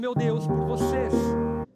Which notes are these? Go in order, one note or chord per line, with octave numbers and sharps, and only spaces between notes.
D#3
D#2
D#2
A#3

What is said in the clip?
meu Deus por vocês,